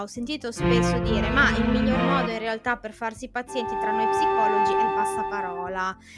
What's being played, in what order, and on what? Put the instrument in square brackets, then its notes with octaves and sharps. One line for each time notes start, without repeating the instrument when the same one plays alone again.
[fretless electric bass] B1 D3 [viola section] F3
[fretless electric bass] G#1 D2 [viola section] A3 A#3 B4
[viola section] F3 A#3 D#5
[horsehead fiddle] G4 A5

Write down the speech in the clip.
Ho sentito spesso dire ma il miglior modo in realtà per farsi pazienti tra noi psicologi è il passaparola,